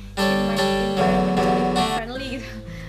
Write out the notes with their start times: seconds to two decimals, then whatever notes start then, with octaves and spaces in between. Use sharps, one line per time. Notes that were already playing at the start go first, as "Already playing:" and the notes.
0.17 G3 D4 A4 C#5
0.57 G3 D4 A4 C#5
0.97 E2 D3 F#3
1.37 E2 D3 F#3
1.76 D3 A3 D4 F#4